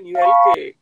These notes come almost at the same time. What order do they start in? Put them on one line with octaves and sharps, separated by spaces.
F5 A5 C#6 B5